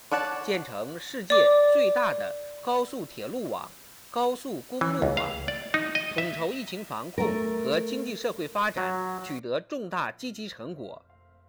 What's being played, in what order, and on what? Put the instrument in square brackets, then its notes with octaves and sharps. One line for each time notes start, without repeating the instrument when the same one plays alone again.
[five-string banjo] C#5 D5 F#5 A5
[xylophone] D5 D6
[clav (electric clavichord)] E3
C#2
F5
D5
D#4
D#5
E5
[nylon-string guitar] A3 A#4
[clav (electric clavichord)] F#3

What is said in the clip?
建成世界最大的高速铁路网、高速公路网，统筹疫情防控和经济社会发展，取得重大积极成果，